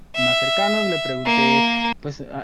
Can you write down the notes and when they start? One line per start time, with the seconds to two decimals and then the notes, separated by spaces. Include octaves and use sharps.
0.15 E5
1.26 A#3